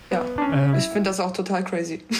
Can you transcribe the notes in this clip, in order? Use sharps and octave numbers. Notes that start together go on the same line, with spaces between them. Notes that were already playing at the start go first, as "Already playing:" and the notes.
B3
D4
C#4
E4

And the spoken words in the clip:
Ja, Ähm, ich finde das auch total crazy.